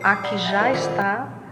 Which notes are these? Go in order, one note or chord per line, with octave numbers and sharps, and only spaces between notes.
D#6 E6 C7
D5 F#5 A#5 B5 G6
E5 G5 G#5 B5 G6
E4 A#4 C5 D#5 E5
D#3 F4 C5 F#5 D6 G#6